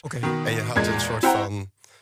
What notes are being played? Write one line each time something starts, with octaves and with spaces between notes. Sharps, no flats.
B2 D#3
E2 A#2 G#3 G#6
E4 C5 F#5 G5 A#5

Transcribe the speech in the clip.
Okay. En je had een soort van